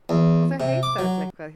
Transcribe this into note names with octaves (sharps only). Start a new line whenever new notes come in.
E2
C3
D6
F#3